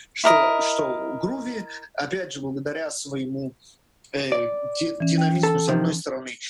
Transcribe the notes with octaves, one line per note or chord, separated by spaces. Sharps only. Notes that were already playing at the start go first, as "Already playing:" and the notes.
E4 A#4 D#5
D5
E3 C#4
G5
A4
C3 D#3 F3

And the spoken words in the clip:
что, что Groovy, опять же, благодаря своему э, динамизму с одной стороны